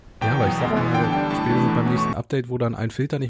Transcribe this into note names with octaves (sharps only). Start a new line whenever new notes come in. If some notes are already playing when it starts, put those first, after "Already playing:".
E2 G5
B2 F#3 B3
F#2
E3 B3
D3 G5
A5
G3 D4 G5
A2 A5
E3 A3 D4
E2
B2 A3 C#4
C#6